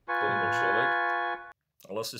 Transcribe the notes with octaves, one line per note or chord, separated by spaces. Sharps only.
F4 B4 G#5 C#6